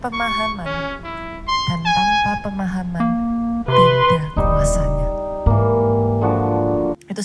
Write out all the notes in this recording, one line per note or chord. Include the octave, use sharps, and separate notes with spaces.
C#6
C#4
E4
C6
G#5
A#3
C3 B4 C6
D#1 A#1 G3 D#4
G#2 E3 A#3
D3 F3 F#4